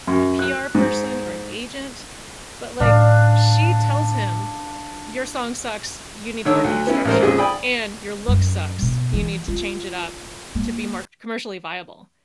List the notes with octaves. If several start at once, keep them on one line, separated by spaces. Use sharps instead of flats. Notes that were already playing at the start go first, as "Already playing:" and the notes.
F#2
F#6
G#2
A2 D3 D4 F5
D3 D#3 C#5 E6
D2
B3 C#4 E4
A1 G#2 A#4 C5
A#1 F2 G#3 C#4 G#4
D5 G5 G#5 B5 D#6
F#2
B2
E3
F4
A#3